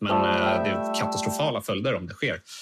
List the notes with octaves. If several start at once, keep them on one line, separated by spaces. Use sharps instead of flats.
F3 G3 A3
E5 G5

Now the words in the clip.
men eh, det är katastrofala följder om det sker.